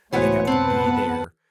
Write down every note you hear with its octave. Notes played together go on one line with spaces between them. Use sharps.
C#2 A2 E3 A3 B3 F#4 C5 C#5
F#2 C3 B3 C4 B4 F#5 A5